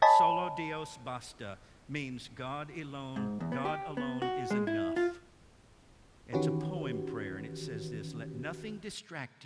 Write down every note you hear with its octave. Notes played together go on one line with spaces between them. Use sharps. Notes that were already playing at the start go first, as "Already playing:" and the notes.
C#5 D#5 G#5 A5 B5
G#2
E2
B3
G4
B3
F#4
G#3
E4
F4
D#3 E3 C#4 F#4 G4 B4